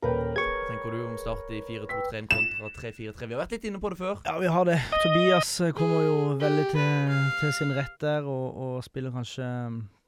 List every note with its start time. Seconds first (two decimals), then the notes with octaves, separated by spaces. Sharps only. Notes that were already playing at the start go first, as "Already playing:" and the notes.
0.02 D#1 A#4 B4 C#5 G5
0.36 G#4 C#6 G#6
1.89 B4 G5 E6 B6
2.31 E7
4.92 D#5
5.77 G#4
6.40 G4
6.76 B4
7.09 F5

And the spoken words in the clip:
Hva tenker du om start i 4-2-3-1 kontra 3-4-3? Vi har vært litt inne på det før. Ja, vi har det. Tobias kommer jo veldig til, til sin rett der, og, og spiller kanskje